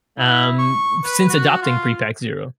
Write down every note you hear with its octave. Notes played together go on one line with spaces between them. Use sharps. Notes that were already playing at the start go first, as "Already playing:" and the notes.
E4
C#6
B4
F#4
F4